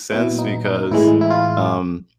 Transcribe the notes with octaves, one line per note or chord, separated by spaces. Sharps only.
A#2 F#3 B3 E4
D#4
D#4
A2 E3 G#3 E4
E4
F4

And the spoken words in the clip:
sense because um,